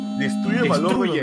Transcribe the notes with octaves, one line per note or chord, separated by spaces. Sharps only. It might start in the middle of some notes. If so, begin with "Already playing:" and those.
Already playing: G#3 C4
F3 A#3
D#3 G#3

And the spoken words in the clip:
destruye el valor de los Destruye.